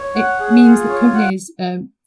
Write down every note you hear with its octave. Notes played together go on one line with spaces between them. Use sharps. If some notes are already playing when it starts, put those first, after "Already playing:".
Already playing: C#5
F#5
G#4
F4
C#5
F#5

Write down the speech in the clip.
It means that companies um,